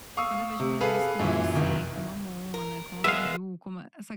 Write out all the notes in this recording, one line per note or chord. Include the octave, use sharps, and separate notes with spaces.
F5 C#6 D#6 E6
C3
G#4 A4 B4 F5
F#2 A#2 E3
F1 D#3 E3
A#4
G#3 B3 E5 F5